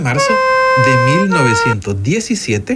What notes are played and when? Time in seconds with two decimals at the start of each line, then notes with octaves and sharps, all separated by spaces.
0.17 C#5
0.27 C5
1.31 A#4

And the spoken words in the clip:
marzo de 1917,